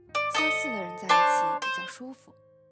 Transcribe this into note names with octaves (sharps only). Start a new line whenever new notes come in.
D5
A4 D#5 D#6
D4 C5 C#5 A5
C5